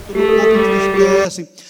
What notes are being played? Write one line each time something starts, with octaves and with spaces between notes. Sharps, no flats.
A3 G4
A4
A4
G3
G3 G4